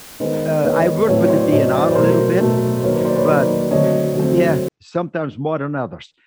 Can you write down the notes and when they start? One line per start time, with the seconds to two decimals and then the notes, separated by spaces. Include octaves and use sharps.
0.20 D#3 G#3 B3 A#4 C5
0.64 D#3 G#3 B3 B4 C#5
1.08 A2 F#3 A3 C4 B4 C#5
1.24 C#5
1.30 C5 D5
1.52 A2 F#3 A3 C4 C#5 D#5
1.73 C5 D5
1.95 B2 F#3 A3 A#4 C5
2.40 B2 F#3 A3
2.80 C5
2.83 D#3 F#3 A#3 B4 C#5
2.94 C5 D5
3.05 C5 D5
3.16 B4 C#5
3.27 D#3 F#3 A#3 C5 D5
3.71 D3 F#3 A3 C4 C#5 D#5
4.15 D3 F#3 A3 C4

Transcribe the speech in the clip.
Uh, I worked with the DNR a little bit, but yeah, sometimes more than others.